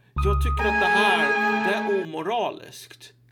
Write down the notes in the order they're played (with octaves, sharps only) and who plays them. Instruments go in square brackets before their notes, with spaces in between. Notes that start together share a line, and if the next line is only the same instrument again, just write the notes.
[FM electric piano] C#2 D#6
[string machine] A3 [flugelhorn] G#4 [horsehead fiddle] G#5 [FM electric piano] A#5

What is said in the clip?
Jag tycker att det här, det är omoraliskt.